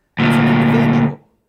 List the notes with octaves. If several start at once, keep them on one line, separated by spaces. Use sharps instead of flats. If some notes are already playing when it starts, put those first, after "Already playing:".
D2 A#2